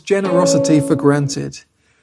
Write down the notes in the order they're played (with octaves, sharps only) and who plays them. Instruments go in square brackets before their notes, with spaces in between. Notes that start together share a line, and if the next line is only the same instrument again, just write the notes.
[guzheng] E3 A3 C#4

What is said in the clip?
generosity for granted